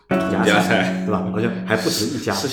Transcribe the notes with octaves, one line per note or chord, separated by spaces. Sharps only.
F#3 C#4 E4